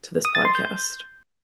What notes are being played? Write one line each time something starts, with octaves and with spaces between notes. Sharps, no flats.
D#6
A6
C6
G6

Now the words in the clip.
to this podcast.